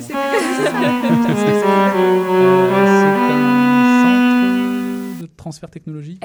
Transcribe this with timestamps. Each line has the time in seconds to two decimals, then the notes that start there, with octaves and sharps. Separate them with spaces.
0.13 C#4
0.44 C4
0.75 B3
1.04 A#3
1.35 G#3
1.65 G3
1.96 F#3
2.26 F#3
2.72 G3
3.18 B3